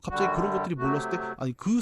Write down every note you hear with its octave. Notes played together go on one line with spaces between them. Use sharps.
F#2 D3 G3 F#4
C3 F#3 A3 F#4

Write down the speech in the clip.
갑자기 그런 것들이 몰랐을 때 아니 그